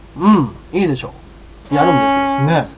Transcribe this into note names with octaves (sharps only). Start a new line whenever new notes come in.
C#4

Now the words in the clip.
うん、いいでしょう。やるんですよ。ね。